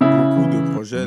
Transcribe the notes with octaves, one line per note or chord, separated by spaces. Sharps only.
C#3 E4
E3